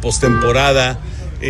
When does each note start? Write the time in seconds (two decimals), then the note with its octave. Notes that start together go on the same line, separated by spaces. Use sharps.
0.09 A5
0.23 F2 A#2 G4 C6
0.42 B4
0.59 F#4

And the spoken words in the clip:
postemporada,